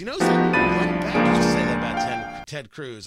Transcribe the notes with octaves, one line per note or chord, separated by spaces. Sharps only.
F3 A3 B3 D#4 F#4 G4
C2 F3 D4 B5 A6 D#7
C#2 F3 A#3 D4 G#4 D7
F5 G5